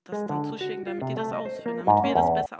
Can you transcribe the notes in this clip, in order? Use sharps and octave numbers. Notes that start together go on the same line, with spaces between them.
G#3
D3
F#4
F4
C3
A3
D#5
C5
A#3
G#2
C#4
E2